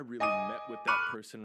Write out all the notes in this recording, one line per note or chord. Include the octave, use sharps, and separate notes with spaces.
D#5 G#5 D6 D#6 D#7
B5 C#6 D6 F6 F#6 D#7